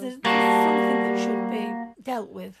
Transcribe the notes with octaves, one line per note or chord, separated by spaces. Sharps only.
G3 A#3 F#4 A5